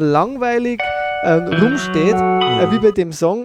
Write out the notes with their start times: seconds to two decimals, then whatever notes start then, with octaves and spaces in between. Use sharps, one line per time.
0.80 D5 F#5 F#6
1.52 E3 G6
1.72 F#3
2.10 F#4 A4 F#5
2.41 B5 D#6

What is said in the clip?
langweilig äh, rumsteht, Mhm. äh, wie bei dem Song.